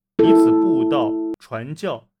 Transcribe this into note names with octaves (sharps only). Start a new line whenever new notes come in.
E4 A4